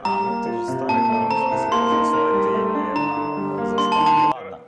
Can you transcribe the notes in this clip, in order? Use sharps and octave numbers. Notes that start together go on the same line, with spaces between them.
G3 A#5
A#3
F4
C3
A#2 A5
A3
C4 A#5
C2
A#3 C6
D#4
A#4
G3
A3
D4
D3 A#5
D3
G3
A#3
D4 C6
A5
D#3
A5